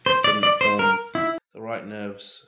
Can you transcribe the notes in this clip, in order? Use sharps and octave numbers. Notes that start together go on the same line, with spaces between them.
C5
D5
D5
C5
A#4
E4